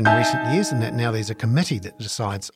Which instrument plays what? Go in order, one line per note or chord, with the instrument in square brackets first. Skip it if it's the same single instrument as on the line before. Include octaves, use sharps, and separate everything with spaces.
[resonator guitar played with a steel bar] D#4 E5 [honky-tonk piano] G#5 A5 G6